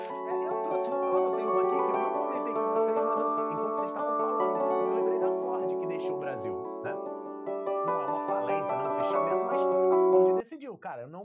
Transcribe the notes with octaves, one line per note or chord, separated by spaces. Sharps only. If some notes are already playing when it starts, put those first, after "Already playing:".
Already playing: F#3 A3 A5
C#4 B5
F#3 A5
A3 G5
F#3 G5
C#4 A5
G5
F#3 F#5
A3 D5
C#5
F#3
G4
C#4 A4
B4
A3 G5
D4
D4
A3
A3
D4
D4
A3
A3
D4
D4
A3
F#3 B5
A5
C#4
F#5
F#3
G5
E4
F#3
C#4
F#3
E4
F#3
C#4 F#5
F#3
E4
G3
D4
D4
G3 E5
G3 D5
D4 B4
D4 A5
G3 A5
G3 G5
D4 E5
D4 E5
E5
G3 C#5
F#3
C#4
F#3
E4
F#3